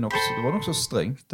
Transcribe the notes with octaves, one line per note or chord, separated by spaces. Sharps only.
A4 C5 G5 B5